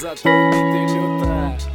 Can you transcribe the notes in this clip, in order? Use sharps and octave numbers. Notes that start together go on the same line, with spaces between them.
E3 C#4 B5 A#6